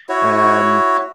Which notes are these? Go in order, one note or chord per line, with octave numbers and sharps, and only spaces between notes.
E4 F#4 C#5